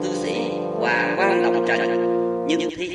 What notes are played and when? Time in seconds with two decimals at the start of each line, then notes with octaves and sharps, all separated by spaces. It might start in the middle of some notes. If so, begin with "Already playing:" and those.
Already playing: G2 D3 F3
0.32 A#3
0.75 A3
1.18 A#2 F3 G3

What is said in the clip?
cư sĩ và quan đồng trần Nhưng thi